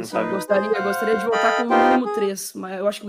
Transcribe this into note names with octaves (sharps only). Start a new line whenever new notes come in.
D#4 B4
G#4 C5
C5 F5 F#5
A4 D#5 F5 G5 B5
B3 D#4 F4 G4 C5 G5
G#4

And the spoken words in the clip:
Não assim, gostaria, gostaria de voltar com no mínimo três, mas eu acho que o